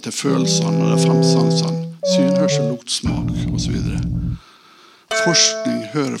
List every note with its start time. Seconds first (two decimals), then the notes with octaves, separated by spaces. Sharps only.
0.24 E3 G3
0.65 C3
2.04 F#3 C#5
2.49 D3
3.05 E1 A#1 D4
5.11 A3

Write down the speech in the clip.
til følelsene og de fem sansene. Syn, hørsel, lukt, smak osv. Forskning hører